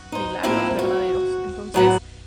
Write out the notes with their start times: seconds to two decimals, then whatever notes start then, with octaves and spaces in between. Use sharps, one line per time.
0.12 D#4 C5
0.43 A2 F3 A#3 C4 E4 F4
0.79 F#4
1.74 A2 F#3 F#5